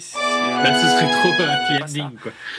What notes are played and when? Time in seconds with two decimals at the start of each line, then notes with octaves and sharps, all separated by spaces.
0.17 B3 E4 G#4 D5 D6
0.60 F#5 F#6
1.04 G#5 G#6
1.46 F#5 F#6